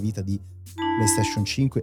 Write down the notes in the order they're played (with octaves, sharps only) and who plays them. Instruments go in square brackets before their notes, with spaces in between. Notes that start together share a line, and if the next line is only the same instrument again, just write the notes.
[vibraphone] D4 A5 [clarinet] E4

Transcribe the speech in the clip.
vita di PlayStation 5